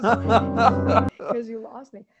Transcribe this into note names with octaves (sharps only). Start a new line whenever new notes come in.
F#2 C#5
D#3 G3 C4
F#2
D#3 G3 C4
F#2 B4
D#3 G3 C4